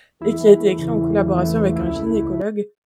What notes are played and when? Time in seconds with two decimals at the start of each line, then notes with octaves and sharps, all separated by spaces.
0.21 E2 E4
0.40 E3
0.60 A3
0.79 C#3
0.99 E2
1.19 E3
1.38 A3
1.57 C#3
1.76 C#2 E4
1.95 A3
2.16 C#2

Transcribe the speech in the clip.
et qui a été écrit en collaboration avec un gynécologue.